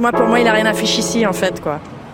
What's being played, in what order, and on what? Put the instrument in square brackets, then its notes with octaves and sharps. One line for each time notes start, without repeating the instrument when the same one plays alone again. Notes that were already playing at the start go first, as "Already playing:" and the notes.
[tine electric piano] F3 E4 G#4 A4 C#5